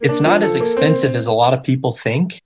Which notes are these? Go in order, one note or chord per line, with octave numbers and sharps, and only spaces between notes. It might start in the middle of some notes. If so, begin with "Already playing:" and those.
Already playing: A#3
D4
F3
A4
A#3
C4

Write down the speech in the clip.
It's not as expensive as a lot of people think.